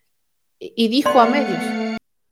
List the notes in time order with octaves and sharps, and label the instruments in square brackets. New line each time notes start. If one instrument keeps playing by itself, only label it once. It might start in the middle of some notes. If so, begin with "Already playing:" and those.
[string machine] A3 F5 C#7 [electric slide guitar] B3 [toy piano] D5 C6